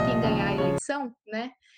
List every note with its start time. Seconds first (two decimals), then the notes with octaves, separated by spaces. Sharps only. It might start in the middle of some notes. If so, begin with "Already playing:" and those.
Already playing: C2 A#2 F3 D#5
0.23 D#2 C#3 F3
0.58 C#3 F3 C#5